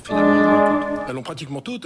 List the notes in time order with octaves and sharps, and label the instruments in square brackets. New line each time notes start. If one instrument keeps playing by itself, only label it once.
[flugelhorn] G#3 [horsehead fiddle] D4 D5